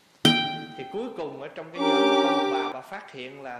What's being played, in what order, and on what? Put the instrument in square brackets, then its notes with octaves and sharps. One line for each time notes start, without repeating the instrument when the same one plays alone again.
[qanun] G5
[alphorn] C#4 [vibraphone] D4 A#5 [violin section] G4 A#4 D6